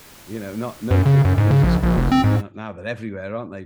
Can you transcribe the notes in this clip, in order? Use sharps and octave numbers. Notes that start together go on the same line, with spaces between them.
F#2
C#3
F#2
G#2
C#3
A#1
A#1
F1
C4
G#2